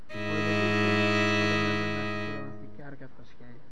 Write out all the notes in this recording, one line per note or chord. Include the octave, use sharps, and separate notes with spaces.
G#2 E4 D#5